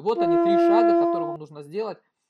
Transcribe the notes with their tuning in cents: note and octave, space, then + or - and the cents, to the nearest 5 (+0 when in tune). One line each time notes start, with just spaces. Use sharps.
F4 -45